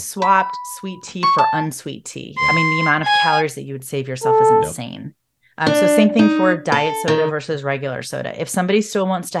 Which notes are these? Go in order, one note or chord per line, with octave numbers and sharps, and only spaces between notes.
B5
C#6
A5
C6
G#5
A4
D4
D#4
A4
D#3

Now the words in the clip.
swapped sweet tea for unsweet tea Yeah. i mean the amount of calories that you would save yourself is Yep. insane um so same thing for diet soda versus regular soda if somebody still wants to